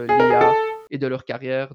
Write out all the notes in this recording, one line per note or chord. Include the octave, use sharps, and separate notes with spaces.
G#4
A#4
G#4
A4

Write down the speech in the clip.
l'IA et de leur carrière.